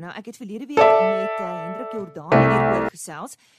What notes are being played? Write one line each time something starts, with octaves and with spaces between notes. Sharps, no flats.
A4 D5 E5
C2 A3